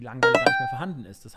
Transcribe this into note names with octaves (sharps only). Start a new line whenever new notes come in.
A#4
E5
G5